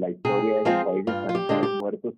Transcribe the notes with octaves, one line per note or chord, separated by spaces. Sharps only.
C3 G#4
F3 G#3 C4 F4
G2 F4
F4
G4
D3 G#3 D4 F4
G4